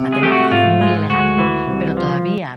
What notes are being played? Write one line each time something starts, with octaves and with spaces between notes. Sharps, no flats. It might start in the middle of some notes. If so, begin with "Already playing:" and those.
Already playing: C3
G#3 G#4
A3 G4
F#4
G#2 F4
G#3
D2 F#4
E3
C2
F3